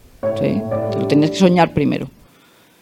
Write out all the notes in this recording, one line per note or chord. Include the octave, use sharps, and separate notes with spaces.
A2 C#5
A2
A2
A2 D5
G3
D4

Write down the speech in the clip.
Te lo tenías que soñar primero.